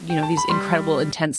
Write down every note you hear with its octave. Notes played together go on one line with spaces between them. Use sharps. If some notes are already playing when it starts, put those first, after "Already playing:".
G5
A5
B5
G3 C6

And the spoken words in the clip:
you know, these incredible intense